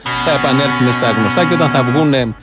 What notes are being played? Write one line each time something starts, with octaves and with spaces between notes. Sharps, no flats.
B2 C#4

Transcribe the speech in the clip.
θα επανέλθουμε στα γνωστά και όταν θα βγουν